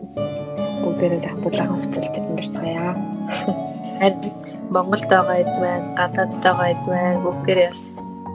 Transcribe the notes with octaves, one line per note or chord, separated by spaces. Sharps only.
D3 D5
D3
G#3 D5
C#4
D3
D3
G#3
C#4
D3
D3
G#3
C#4
D3 E5
D3
G#3 G#5
C#4
D3 F#5
E5
D3 F#5
A3
C#4
D3
D3
A3
C#4
D3 E5
D3
D5
A3
F#5
C#4
D3
D3
A3
C#4
A5
C#3 G#5
C#3
F#3
C#4
C#3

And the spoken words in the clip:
Бүгдээрээ сайхан дулаахан хувцалж амьдарцгаая. Харин Монголд байгаа эд маань, гадаад байгаа эд маань бүгдээрээ бас